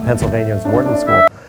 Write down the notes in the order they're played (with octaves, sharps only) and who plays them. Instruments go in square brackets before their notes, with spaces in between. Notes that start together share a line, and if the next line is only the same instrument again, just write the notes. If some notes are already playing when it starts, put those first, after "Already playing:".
Already playing: [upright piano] A3
D4 D5
D4 D5
[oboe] E5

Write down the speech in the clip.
Pennsylvania's Wharton School